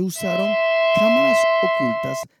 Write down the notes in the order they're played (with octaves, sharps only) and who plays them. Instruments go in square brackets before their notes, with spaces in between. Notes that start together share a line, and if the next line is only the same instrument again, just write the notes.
[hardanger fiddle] E5 C6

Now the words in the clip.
usaron cámaras ocultas